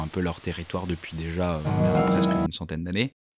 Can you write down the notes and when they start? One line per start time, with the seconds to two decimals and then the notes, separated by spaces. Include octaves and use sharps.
1.64 B1 G#2 D#3
1.79 F#3
1.94 E2 G#3 C4 F5 E6
2.14 E4 G#4
2.28 E5